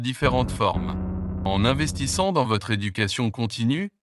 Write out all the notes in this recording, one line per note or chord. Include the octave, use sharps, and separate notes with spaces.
D1 G#1 C#2 F#2
F#1 D#2 F#3